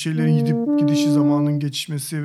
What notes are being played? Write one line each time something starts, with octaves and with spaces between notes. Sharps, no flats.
A#3
D4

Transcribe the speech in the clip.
şeylerin gidip gidişi zamanın geçişmesi